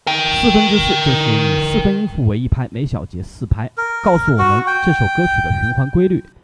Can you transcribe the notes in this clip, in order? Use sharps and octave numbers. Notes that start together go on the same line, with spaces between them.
A#4 G5
A#4
F#4
G5